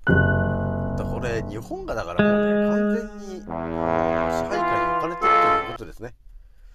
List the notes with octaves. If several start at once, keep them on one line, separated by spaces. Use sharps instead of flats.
F#1 C3 F#6
G#3
E2
E3 F4
C#2 F4 A4